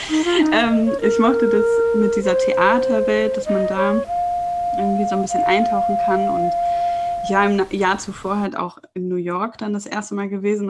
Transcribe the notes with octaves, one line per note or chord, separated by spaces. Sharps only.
D#4
F4
D#4
D#5
C#5
A#4
C5
D#5
C#5
F5
F5